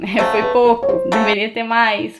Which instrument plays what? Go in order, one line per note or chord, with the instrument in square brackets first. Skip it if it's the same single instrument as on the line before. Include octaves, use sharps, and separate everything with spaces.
[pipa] C#3 F#3 A3 [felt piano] C5
[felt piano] B4
A#4
C#5
C5
[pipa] C#3 F#3 A3